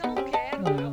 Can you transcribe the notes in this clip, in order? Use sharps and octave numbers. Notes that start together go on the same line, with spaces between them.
B3 D#4
C4 C#4 G4
D#5 A5
C#4
G4 G#4
B4